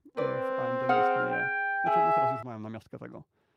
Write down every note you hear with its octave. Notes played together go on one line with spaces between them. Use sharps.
C4 B4 D5
G#4 F#5 F6
G5
G#4 E5 G#5